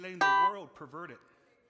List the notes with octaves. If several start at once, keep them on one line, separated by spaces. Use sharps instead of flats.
G4 B5